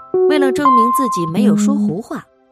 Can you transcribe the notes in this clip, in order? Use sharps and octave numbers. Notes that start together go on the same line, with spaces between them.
F#4
C6
G#3